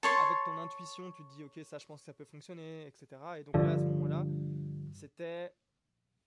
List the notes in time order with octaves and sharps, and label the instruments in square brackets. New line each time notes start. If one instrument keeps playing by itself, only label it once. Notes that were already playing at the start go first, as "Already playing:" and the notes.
[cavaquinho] A4 C#5 C6
[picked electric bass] G2 D3 F3